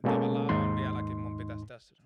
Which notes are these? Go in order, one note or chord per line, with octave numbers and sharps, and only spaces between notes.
B2 G#3 A#3 C#4 A4
D#2 G#2 D#4 C6